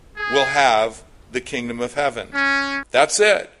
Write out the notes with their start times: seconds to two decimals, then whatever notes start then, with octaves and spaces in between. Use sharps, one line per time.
0.16 G#4
2.33 C#4